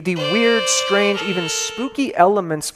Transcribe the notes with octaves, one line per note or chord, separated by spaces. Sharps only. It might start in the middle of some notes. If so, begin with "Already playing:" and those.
C5 D5
A4 A#4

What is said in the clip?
the weird, strange, even spooky elements